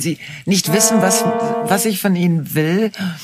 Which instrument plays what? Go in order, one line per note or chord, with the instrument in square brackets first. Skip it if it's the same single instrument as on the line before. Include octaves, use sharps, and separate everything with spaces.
[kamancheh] A3 [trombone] A#3